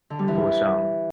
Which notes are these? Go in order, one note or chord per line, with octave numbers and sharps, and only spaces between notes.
D3
G3
E3